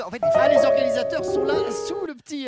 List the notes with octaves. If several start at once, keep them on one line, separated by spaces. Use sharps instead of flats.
E5
D#5
D5
C#5 D#5
F#4
G4
G#4
A4
G#4 A#4